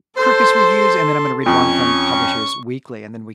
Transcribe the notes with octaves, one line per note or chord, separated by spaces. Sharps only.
A4 C5 C6
F2 C#4 C#6